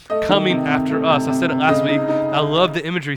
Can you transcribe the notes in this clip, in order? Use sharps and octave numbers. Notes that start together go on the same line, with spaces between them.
A3 D#5
D#3
C3
C3
A3
C3
C3
C3
C#3 D#5
D#4
D#4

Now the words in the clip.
coming after us. I said it last week. I love the imagery.